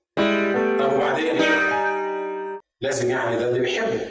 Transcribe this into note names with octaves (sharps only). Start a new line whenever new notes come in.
G3 G#3 E4
A3 B3
G3 D#4
G#5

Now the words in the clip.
طب وبعدين؟ لازم يعني ده اللي بيحبه.